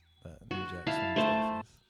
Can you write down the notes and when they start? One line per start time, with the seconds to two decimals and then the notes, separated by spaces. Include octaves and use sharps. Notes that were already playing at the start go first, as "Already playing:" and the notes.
0.51 F#4
0.87 E4 F5 A5
1.16 A3 C5 A5